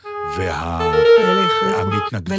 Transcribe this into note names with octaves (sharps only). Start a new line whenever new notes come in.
G#4
A4
A#4
A#4
A4
G#4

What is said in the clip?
וה... האלה הכריחו. המתנגדות